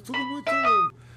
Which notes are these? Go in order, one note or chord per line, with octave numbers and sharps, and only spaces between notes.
B5
E5
D#6